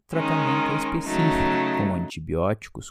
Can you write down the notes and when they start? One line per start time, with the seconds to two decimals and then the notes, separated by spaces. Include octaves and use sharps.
0.12 D#3 G#3 C#4
1.04 C#3 F#3 A3 D#4